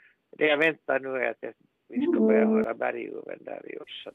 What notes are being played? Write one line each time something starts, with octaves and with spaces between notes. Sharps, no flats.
B3
D4
F4
D#4
A3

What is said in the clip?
det jag väntar nu är att vi ska börja höra berguven där i Orsa.